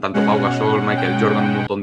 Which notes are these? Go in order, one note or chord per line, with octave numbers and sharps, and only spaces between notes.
B2 G#3 C#4 F#5
G5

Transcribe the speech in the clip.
tanto Pau Gasol, Michael Jordan, un montón